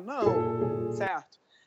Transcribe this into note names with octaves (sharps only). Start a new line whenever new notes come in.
G#4
A#2 A4
A#2 G#4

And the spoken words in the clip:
Não, certo?